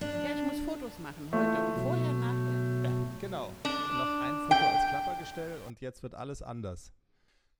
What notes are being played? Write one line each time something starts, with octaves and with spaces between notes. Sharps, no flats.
D4
E3 A3 F4
B2 F#3
D4
G5